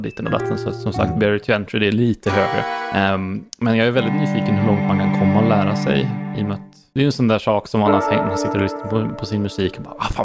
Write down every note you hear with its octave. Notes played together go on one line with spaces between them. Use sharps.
E7
A#2 F4 G#6
G4
E2 F#4
A#3 E4 G4 A#4 B4 C#6
D3 G3
D4 E4 A4 A#4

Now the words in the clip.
ditten och datten, så att, som sagt, Mm. barrier to entry det är lite högre. Ehm, men jag är väldigt nyfiken hur långt man kan komma och lära sig, i och med att det är ju en sån där sak som man har tänkt, man sitter och lyssnar på, på sin musik och bara, ah, fan